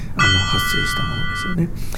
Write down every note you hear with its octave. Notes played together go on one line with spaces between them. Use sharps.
D6 F6 F#6 B6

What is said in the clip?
あの発生したものですよね。